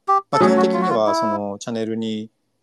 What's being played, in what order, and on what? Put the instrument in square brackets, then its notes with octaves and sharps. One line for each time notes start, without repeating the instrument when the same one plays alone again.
[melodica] G4
A4
[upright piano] F#3 A3 C#4 [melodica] G#4
[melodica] F#4
F4
F#4
F4
E4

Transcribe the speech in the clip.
まあ、基本的にはそのチャンネルに